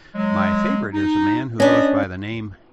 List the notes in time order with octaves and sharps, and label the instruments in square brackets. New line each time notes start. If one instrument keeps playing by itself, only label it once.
[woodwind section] F#3 G#3
D#4
[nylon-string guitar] C#4 D4 [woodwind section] B4 D#5